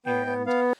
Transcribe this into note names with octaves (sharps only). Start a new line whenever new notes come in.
B3 G5
B3
B3 F5